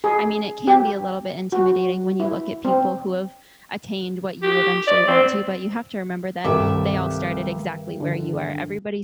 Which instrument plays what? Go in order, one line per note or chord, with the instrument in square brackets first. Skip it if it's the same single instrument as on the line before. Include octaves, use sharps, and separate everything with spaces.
[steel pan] G#4
G4
F#4
E4
C4
[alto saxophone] G4
D5
C4
[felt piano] C2 A4 D6 [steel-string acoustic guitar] G2 D#3 E5
[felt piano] D3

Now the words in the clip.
I mean, it can be a little bit intimidating when you look at people who have attained what you eventually want to, but you have to remember that they all started exactly where you are. Everybody